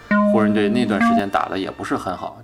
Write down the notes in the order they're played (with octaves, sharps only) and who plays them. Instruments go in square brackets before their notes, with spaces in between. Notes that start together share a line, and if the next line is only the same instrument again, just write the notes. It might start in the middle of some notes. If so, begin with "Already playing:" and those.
[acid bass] G#3
A#3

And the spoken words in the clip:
湖人队那段时间打的也不是很好。